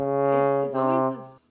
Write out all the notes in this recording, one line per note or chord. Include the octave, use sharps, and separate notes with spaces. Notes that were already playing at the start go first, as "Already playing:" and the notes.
Already playing: C#3
C3